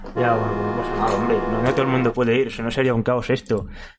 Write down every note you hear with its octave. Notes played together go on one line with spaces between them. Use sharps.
E3 G#3 A#3 B3 F4 F#4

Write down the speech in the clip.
Ya, bueno, pero no pasa nada, hombre. No, todo el mundo puede ir, si no sería un caos esto.